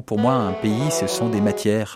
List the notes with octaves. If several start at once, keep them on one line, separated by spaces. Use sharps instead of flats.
B3
G#3
A3
F#3
E3
F#3
G#3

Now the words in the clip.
pour moi, un pays, ce sont des matières,